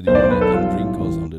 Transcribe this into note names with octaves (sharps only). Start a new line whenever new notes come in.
B1 C5
D5
C5
B1 B4
A4
G3 F4
A2
A1